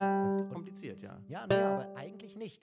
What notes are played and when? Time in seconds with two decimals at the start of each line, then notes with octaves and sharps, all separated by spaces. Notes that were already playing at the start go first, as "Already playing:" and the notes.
Already playing: G3
1.51 G3